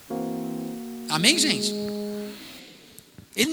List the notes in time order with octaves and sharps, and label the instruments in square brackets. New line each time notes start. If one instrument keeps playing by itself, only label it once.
[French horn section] E3 C4 [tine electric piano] A#3 F#4
[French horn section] G#3